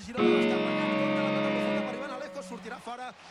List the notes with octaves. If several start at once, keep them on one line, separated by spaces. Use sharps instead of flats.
F#3 G#3 A#3 D#4 F4 G#4 C#5